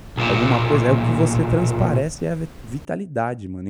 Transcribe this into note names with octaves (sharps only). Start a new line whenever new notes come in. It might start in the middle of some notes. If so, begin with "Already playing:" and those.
B1 A#2